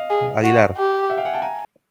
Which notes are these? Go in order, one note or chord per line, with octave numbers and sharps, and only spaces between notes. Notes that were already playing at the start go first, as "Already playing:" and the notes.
Already playing: D#5 F5
G#4
F#4
G4
E5 F#5
F5 G5
F#5 G#5
G5 A5
G#5 A#5